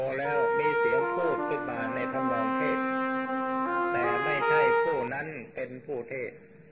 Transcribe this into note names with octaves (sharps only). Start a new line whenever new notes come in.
A#4
A#4
F4
D4
C4
C4
C4
F4
G#4
A#4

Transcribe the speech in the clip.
แล้วมีเสียงพูดขึ้นมาในทำนองเทศแต่ไม่ใช่ผู้นั้นเป็นผู้เทศ